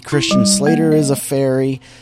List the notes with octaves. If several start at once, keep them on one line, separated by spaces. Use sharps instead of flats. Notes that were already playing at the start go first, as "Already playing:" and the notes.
E4
G3
A#3
D#5